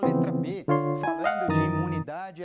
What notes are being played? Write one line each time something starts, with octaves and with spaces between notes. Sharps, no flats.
C#3 E3 F3 B3 C4
D3 F4 C#5 C6
E4 G#5
D#5 F5 F#5
F#2 D#3 E3 A#5 D#6 A6